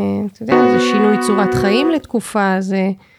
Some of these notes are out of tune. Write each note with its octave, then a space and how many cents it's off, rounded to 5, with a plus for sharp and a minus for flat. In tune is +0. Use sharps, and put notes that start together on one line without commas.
B3 +0 F#4 +0 C5 +0